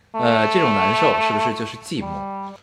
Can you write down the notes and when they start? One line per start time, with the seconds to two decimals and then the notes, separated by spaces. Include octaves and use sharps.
0.15 A3
2.01 G3